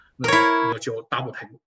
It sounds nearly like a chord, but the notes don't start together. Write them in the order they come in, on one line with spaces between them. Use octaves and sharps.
A#4 C#5 E4